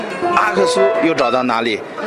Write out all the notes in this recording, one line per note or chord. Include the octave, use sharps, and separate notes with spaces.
F4
B4
E5
E6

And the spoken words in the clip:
阿克苏又找到哪里？